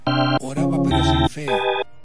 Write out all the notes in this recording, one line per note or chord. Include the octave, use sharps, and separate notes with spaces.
C3 D4 E5 G5 C6 F6
C#3 F3 C#4
D#2 C#3 E4 G5 A5 A#6
G4 B4 D#5 G#5 A5